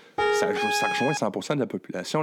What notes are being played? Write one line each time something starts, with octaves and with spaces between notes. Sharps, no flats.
G#4 A#4
G#5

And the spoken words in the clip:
ça, rejoint 100% de la population.